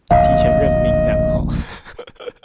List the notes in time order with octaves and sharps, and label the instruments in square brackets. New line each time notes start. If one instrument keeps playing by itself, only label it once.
[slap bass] D1 A#1 D#2 [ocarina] D#5 [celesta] F5